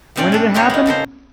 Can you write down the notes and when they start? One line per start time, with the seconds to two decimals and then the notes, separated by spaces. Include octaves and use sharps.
0.16 A2 C3 C4 C#4 D5
0.32 D4 A4
0.54 E4 F4 G4 G#4 A#4 C#5
0.70 B3 D#4
0.86 C#3 A4 A#4 C5